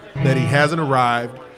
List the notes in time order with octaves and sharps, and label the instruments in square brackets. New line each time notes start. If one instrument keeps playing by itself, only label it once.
[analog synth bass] C#3 [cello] E3